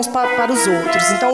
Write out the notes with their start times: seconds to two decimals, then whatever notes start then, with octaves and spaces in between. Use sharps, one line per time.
0.22 D#4 B4
0.54 E4 A#4
0.86 F4 E5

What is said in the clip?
para, para os outros. Então,